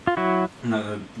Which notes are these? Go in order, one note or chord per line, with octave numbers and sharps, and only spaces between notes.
F4
F#3 E4 F#4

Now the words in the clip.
no,